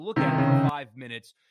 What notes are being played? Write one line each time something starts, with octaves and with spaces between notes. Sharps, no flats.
C3 D#3
C#3